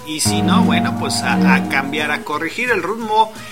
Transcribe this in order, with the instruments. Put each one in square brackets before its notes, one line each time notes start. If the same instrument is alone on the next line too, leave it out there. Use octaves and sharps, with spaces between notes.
[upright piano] G#2 [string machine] F#3 A#3 D#4
[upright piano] A#2
[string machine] F#3 D#4 A#4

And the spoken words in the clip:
Y si no, bueno, pues a, a cambiar, a corregir el rumbo